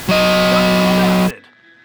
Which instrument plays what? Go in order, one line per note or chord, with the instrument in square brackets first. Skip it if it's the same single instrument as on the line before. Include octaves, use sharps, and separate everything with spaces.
[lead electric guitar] F#3 D#5